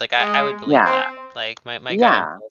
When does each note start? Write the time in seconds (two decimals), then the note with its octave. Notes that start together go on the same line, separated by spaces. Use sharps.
0.18 G#3
0.84 C4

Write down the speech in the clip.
Like I, I would believe Yeah. that. Like my my Yeah.